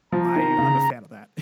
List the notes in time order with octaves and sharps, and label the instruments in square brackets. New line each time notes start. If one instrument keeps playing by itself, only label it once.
[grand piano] F3 [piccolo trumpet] A#5
[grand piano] D#3
C#3